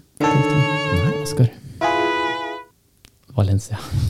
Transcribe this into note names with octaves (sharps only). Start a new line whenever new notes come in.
D3 D#3 A4 C#5
E4 F4 G#4 B4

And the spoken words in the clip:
Tekstrøm. Nei. Oskar. Valencia.